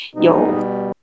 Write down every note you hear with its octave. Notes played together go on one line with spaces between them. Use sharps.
B2 G3 D#4